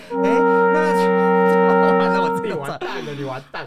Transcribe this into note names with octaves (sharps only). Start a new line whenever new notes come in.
F#3 C4 A#4